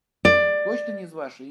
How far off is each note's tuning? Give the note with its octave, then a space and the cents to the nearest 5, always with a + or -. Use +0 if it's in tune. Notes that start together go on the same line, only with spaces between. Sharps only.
D5 +15